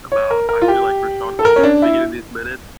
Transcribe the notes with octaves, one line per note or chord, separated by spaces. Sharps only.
C#5
A#4
A#4
F4
G4
A4
A#4
C#4
D4
E4